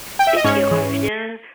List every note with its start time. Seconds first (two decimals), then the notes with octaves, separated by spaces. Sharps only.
0.19 G5
0.27 E5
0.36 D#5
0.44 G#2 C#4 C#5
0.71 E3